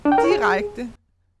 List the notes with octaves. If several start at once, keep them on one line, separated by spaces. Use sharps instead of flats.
D4
G5
A#4
C#5
G#4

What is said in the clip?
direkte